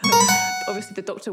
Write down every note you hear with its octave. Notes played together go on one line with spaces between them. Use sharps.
C#6
A#4
B5
F#5